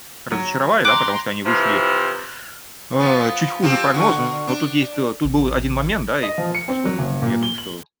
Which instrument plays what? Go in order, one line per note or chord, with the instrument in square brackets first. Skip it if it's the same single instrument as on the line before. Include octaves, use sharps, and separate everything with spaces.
[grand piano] F#3
[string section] G5 A#5 C6 [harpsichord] D6 [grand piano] F#6
[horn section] C3 E3 F3
[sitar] F3 B3
F3 C4 G4
D3 F#4
D4
[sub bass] A1
[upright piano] D#5
F3
C#7
C4
F#3
F#1
A#2
G7
F#7